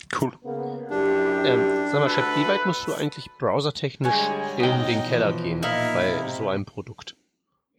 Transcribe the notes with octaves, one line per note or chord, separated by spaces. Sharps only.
C#3 A#3 B3
F#2 D4 E4 G4
D2 A4 B4
D3 G3 G#3 C#5 G#5
B2 D#4 G5
E3 F3
A#2 D#4 E4 F5
C3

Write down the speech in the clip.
Cool. Ähm, sag mal, Shep, wie weit musst du eigentlich browsertechnisch in den Keller gehen bei so einem Produkt?